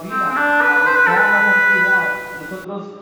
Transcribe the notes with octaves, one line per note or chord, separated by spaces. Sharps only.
C4
C4
D4
B4
C5
B4
A4
B4